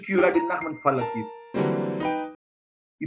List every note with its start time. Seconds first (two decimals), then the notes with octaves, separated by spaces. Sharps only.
0.18 G4
0.34 A#5
0.61 C7
0.98 A#4 A5
1.54 D3 E3 F#3 G3 A#3 C4
2.00 D#4 B4 G5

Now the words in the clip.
que o Rabbi Nachman fala aqui. E